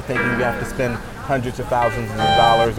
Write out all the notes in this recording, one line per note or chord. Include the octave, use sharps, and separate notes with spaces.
G3 A#3 E4
G4
D2 F3 G5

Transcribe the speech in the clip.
thinking you have to spend hundreds of thousands of dollars